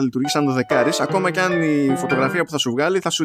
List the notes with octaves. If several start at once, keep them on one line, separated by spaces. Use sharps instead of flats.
F#5
D#4 F4 A4 B4 D5 D#5
D#3
C#5 D5 A6
F3 F#5
D#3 G3 F6 G6 D7